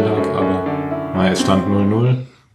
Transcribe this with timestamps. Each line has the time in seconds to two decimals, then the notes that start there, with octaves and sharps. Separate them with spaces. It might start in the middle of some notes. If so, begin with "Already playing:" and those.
Already playing: F#2 F#3 A3
0.17 F#2
0.42 F#2
0.66 D3
0.91 E4
1.15 F#3
1.39 C4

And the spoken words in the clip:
lag, aber mal es stand 0-0,